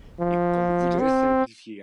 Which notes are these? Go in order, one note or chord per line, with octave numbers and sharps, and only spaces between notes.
F3
C4